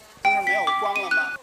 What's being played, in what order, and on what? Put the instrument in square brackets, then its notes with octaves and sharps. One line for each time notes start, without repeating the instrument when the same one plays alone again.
[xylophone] G5
B6
D6
D#7
F#6